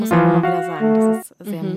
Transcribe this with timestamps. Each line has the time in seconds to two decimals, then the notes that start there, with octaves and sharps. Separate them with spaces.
0.11 E3 F3 F4
0.43 F#4 F5
0.81 A3